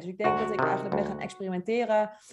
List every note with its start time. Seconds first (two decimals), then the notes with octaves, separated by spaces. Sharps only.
0.24 D2 F#4
0.59 C3 D#3
0.92 D2